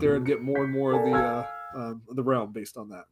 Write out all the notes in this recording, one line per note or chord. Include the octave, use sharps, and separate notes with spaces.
B2
C#7
G6 B6
A4 A#4 D5 F#5 G#5 A5
F5 G#5 E6 F6 G#6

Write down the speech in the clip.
there and get more and more of the uh, um, the realm based on that.